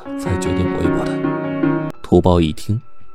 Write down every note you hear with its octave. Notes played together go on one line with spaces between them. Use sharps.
C#4
F#3
C#4
F#3
D#3
C#4
D#3
C#4
D#3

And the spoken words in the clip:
才决定搏一搏的。”土豹一听，